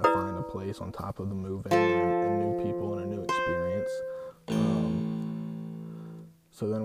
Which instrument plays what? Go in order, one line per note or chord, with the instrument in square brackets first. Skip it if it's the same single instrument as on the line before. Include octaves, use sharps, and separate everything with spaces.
[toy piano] E4 B4 D5 A#5 D#6
[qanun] F3 A4
C5
[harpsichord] A1 A2 G5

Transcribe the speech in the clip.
to find a place on top of the moving and, a, and new people and a new experience. Um, so then